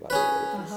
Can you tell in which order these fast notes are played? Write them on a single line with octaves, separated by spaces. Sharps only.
B4 C#4 G#4